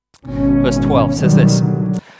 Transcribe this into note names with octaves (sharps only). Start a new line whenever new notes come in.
G#1 B2 C#4
B2 D#3 F#3 G3
D3 F#3